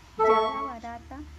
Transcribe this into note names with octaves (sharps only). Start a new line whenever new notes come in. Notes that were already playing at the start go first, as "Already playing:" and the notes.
A4
E5
C#6